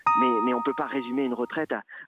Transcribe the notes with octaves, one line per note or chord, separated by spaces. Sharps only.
A#5 D#6